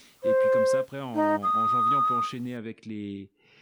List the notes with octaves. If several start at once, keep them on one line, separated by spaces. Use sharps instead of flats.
C5
D#4
D#6